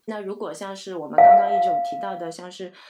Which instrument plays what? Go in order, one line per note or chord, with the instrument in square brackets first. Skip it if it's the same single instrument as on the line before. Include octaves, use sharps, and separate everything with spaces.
[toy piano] F5